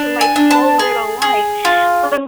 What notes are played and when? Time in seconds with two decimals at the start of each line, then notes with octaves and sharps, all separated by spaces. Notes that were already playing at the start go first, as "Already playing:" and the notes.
Already playing: D4
0.21 G#5
0.36 D4
0.51 A5
0.79 G#4
1.22 G#4
1.65 F4